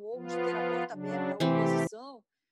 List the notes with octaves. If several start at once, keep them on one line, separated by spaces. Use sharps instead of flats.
F3 B3 F4
C#3 F#3 D4
C3 E3 A3 C4 G4